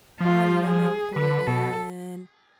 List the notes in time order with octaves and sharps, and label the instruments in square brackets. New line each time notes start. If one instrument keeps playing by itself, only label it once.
[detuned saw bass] F3 [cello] F4
[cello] G#4
[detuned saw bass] D3 [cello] B4
[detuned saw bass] B2 [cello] A4